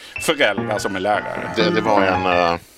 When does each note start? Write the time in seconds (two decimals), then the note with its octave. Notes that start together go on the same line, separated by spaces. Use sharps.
0.16 E7
0.57 A#2
0.77 F#6
1.14 B1
1.36 B1
1.60 F3
1.86 C#4
1.97 G2
2.15 G#5
2.32 A6